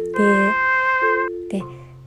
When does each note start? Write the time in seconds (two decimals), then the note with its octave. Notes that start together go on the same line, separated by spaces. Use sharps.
0.16 C5